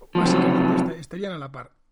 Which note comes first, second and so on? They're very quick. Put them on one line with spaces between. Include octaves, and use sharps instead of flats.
F3 A2 C3 F#3